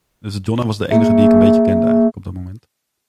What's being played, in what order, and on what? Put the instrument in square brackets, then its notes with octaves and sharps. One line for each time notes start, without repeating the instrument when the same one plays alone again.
[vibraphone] A#3 G#4 E5